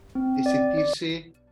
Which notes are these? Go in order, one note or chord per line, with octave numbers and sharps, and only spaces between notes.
C4
D5
D5